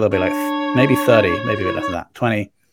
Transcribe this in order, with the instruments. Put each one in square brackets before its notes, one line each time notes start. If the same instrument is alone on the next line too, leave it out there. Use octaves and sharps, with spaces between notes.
[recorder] D4 [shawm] C#5
[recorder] F4
E4
D#4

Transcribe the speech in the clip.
There'll be like maybe 30, maybe a bit less than that, 20